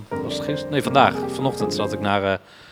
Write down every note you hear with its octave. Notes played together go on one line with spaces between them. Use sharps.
F2 D3 G3 A#4
D5
C5
F2 C3 G3 A#3
G#4
G4
G#4
G2 D3 F3 G#3 C4 G#4
C5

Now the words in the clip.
was gisteren? Nee, vandaag, vanochtend zat ik naar eh,